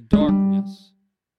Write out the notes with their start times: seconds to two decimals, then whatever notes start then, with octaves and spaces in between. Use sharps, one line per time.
0.13 G#3
0.21 D4
0.29 G3